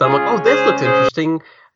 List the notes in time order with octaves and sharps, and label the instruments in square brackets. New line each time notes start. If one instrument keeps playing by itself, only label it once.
[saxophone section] C#3 G#3 C#4 F4 G#4
G#4 C5
C#3 G#3 C#4 G#4 C5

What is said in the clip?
I'm like, oh, this looks interesting.